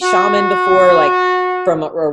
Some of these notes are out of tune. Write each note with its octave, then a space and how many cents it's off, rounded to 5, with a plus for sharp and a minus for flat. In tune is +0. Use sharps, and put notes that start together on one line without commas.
F#4 -25